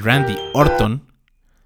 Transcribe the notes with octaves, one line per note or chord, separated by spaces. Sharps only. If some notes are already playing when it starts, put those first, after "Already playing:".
G4 A#4
G7
F4 B4 G5 A5 B5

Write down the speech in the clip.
Randy Orton,